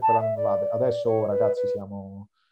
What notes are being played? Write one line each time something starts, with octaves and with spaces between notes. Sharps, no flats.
A5
E5
D5
C#5
B4
B4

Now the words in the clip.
poi annullate. Adesso oh, ragazzi siamo,